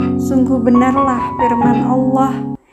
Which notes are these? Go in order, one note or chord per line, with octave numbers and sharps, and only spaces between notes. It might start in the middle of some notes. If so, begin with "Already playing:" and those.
Already playing: F#2 C#3 F#3 B3 D#6
C#6
C#6
B5
A#5
C#3 G#3 B3 G#5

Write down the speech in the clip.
sungguh benarlah firman Allah,